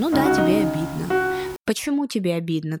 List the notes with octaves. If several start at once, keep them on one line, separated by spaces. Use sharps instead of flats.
C#2 C#3 D#4
F#4
D#4
F#4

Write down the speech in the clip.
Ну да, тебе обидно. Почему тебе обидно?